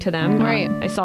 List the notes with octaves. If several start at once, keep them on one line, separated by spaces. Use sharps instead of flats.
D3 B3
A3 D5